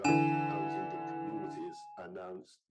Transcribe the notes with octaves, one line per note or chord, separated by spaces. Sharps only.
D3 E3 G#5 E7